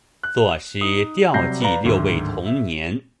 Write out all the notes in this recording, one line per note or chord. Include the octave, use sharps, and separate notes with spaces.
F#6
D#4 D#6
C3 F#3 G3 G6 A#6 C7
B4 D5 F5 A#5
D1 D2 G#2 D#3
E5